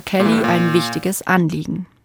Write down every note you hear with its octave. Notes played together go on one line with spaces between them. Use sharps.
A#2
E3
G2
A2
A#2